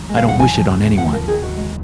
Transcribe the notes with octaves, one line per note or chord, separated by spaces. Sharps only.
G#3
F5
C#3 F#5
F3 G#5
F3
C#3
C#3
F3 F#5
F3 A#4
D#3 G#4
D#3 F#4
G#3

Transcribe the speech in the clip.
I don't wish it on anyone.